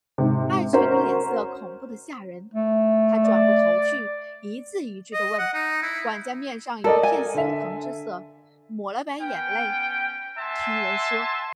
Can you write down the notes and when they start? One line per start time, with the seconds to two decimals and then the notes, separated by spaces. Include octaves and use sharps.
0.18 G#2 C3
0.73 C#4 F#4 A#4 C5
2.54 A3
3.25 D5
5.13 D#5
5.39 F#5
5.54 D#4
5.82 E4
6.84 A4 A#4 D5 D#5
7.03 G#5
7.35 D3 E5
9.20 B3 C#4 G5
10.38 E5 F#5 G#5 A5 C6